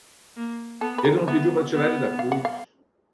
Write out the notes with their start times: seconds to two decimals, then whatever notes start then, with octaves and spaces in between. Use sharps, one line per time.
0.37 A#3
0.81 B3 A4
0.98 B4
1.05 A#4
1.27 B3 E5
1.74 B3
2.19 F5
2.32 F#5
2.45 F5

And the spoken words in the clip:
Ele não pediu para tirar ele da cruz.